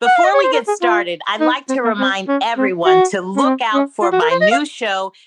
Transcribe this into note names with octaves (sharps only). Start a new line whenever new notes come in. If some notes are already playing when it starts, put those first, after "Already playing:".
F#5
F5
D#5
C#5
C5
A#4
G#4
F4
D#4
C4
A#3
C4
C#4
C4
F#4
C#4
C4
C#4
F4
F#4
A#4
C5
D#5
F5